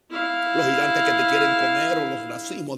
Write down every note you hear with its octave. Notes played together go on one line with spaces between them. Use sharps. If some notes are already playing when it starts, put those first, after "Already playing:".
E4 F5